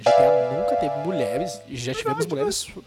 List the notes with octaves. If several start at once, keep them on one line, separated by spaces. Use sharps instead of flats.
B4 D5 E5 F5 G#5